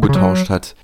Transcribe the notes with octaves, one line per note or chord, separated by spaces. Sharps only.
D3
C#3
F#3